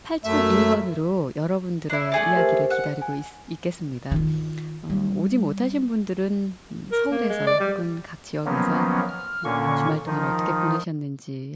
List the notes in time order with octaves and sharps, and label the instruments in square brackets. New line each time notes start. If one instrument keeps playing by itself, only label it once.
[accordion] F#2 A3 E5
[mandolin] D4 E4
A3 G#4 D5
[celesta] G4 A#4 C5
[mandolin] F#5
[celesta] G#5
[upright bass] D#3 F4
G3
[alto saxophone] A#4
A#3
G#3
D5
G3
[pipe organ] D#3 F3 F#3 A#3 B3 C#4
F6
A#2 D3 A#3 C#4 C#6
D#3 F3 D#4